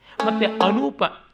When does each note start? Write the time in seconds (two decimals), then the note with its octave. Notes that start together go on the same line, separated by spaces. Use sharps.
0.19 A3 C#4
0.61 C#4